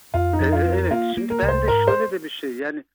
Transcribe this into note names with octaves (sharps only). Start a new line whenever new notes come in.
F2 F4
D#4
F2
F4
C4
A#4
A#3 F4
A#3
A#4
C2
C5
G#2 A#4
C5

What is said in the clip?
Ee, evet şimdi ben de şöyle de bir şey yani